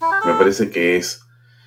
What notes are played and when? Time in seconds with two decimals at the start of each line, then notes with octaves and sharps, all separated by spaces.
0.02 E4
0.11 G4
0.21 A4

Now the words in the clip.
Me parece que es